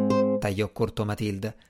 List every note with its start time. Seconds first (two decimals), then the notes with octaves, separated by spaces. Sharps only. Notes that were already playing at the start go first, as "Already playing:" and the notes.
Already playing: G#2 G#3 C4
0.10 C5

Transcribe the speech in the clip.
tagliò corto Matilda.